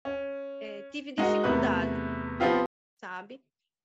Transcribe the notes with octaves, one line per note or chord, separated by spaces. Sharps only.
C#4
G#3 D#4 F#4 A#4
E2 C3 A3 A#4 B4 F#6
F3 B3 C4 F4 G4